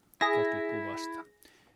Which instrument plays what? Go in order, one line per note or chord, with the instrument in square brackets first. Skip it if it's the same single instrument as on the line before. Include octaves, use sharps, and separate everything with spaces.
[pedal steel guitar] E4 [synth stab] G#4 A#6